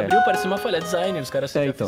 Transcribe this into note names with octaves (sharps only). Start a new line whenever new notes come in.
C5 F#5
G#4
G#4
D#5
C5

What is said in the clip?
abriu, parece uma falha design. Os caras É, então.